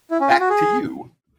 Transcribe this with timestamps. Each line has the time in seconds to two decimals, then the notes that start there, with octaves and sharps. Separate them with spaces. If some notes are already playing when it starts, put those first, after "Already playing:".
0.11 E4
0.21 C#4
0.30 F4
0.40 F#4
0.50 G#4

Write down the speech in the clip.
Back to you,